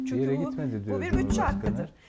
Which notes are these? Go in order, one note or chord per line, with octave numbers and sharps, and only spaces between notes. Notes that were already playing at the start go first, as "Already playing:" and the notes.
Already playing: C4
C4
A3
G3
G3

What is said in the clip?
Çünkü yere bu, gitmedi diyor bu bir bütçe hakkıdır.